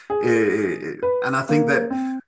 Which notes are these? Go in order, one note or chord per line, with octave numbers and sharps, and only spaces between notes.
G#4
B4
A#3
C4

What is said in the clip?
and I think that